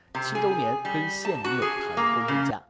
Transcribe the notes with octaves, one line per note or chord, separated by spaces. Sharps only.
C3
G#4
G3
A5
F#4
G#4
A#3
C#3